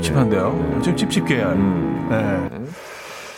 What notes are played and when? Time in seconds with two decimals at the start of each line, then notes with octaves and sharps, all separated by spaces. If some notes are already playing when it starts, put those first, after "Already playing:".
Already playing: E2 B4
0.10 E3
0.17 A4
0.31 E2
0.44 G#4
0.52 C#3
0.72 E2
0.93 E3
1.13 E2
1.35 C#3
1.55 E2
1.75 E3
1.96 E2
2.17 C#3
2.24 B4